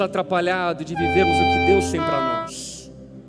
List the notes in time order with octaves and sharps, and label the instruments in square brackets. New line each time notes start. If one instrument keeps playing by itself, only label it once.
[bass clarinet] F2 [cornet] G5
[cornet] E4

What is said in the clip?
atrapalhado de vivermos o que Deus tem para nós,